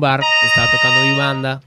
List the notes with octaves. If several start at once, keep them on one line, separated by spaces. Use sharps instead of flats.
D#5 A#5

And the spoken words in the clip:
bar que estaba tocando mi banda.